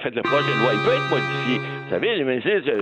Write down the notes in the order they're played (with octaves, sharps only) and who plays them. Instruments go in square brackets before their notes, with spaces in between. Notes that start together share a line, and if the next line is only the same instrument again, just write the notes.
[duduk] C#3 [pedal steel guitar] F4 D6 [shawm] G4 [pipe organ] G5 D#6